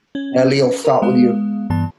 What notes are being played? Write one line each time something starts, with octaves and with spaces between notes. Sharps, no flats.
C#4
A#4
G#3 B3 F5
G2 E3 B3 A5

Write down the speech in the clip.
Uh, Lee, I'll start with you.